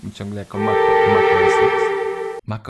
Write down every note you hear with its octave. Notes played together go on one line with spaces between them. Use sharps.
G4 A4 A#4